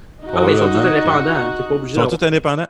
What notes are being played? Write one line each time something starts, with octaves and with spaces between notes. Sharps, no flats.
D#4 F#4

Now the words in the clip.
Ah, mais ils sont tous que- indépendants. Tu n'es pas obligé Ils sont tous indépendants?